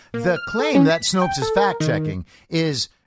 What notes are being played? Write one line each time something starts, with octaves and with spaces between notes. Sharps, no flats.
A#3
F6
A4
C#4
B6
G5
A4
A#4
D#3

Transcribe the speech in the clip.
The claim that Snopes is fact checking is